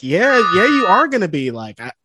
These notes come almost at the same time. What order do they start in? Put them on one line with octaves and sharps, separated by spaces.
F#6 A#6 D#6 A6 D6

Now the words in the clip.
Yeah, yeah, you are gonna be like,